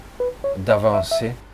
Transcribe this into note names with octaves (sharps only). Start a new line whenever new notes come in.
B4
C#5
D#5
E5
E5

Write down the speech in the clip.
d'avancer